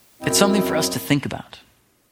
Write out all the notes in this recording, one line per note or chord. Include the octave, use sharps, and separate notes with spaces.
F#2 C4 E4 D#5 G5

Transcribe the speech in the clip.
It's something for us to think about.